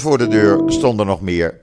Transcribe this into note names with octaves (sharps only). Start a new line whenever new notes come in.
G1 D3 E4